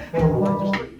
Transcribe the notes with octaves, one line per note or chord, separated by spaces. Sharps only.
E3
D#3
G2
B2
G3